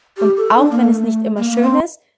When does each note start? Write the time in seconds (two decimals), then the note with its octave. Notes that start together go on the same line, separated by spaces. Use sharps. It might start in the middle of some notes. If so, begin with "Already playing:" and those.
0.17 G4
0.37 A4
0.58 D4
0.71 A#3
0.84 A3
1.37 A#3
1.50 A#3
1.63 C4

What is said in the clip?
Und auch wenn es nicht immer schön ist,